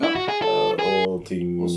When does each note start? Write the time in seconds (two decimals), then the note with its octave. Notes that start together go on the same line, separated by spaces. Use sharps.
0.03 E4
0.16 F#4
0.29 G#4
0.42 A4
0.79 G#4